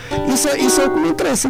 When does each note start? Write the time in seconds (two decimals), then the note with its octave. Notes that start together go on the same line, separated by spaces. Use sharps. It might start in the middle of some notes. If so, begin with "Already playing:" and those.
0.11 G3 D4
0.59 D#4 F#4 G4 C5